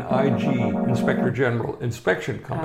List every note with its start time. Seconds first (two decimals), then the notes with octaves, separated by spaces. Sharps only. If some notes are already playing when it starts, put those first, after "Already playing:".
0.11 F#3 G#3 A#3